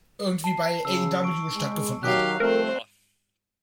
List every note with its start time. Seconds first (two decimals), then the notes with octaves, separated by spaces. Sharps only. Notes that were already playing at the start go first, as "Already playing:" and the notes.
0.44 A5 C7
0.85 C#3 E6
1.24 C#6 D7
1.56 G#3
2.03 D#3 F#3 G4 F5 F#6
2.40 F3 G3 A3 C4 A#4 C5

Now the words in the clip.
irgendwie bei AEW stattgefunden hat. Ja.